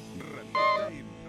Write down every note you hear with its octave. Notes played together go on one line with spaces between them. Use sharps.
D5 D#5 C6